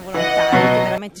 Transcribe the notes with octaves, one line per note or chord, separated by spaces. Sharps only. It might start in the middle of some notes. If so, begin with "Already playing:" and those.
E3 D#5 F#5
B2 F#3 B3 D#5